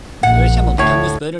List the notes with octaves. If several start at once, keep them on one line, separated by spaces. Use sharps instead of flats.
A#1 F#5
D2 A2 C#5